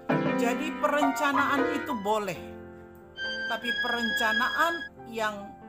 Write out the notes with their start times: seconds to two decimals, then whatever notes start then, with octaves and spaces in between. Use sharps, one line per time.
0.09 D3 E3 G3 C4
0.26 G3 B3 C4
1.01 F5 F#5 A#5 D6
1.34 B5 C6 D6 D#6 G#6 B6
1.57 D#4 F4 A#4 B4
1.90 B5
3.19 G6
3.64 G#6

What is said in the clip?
Jadi, perencanaan itu boleh, tapi perencanaan yang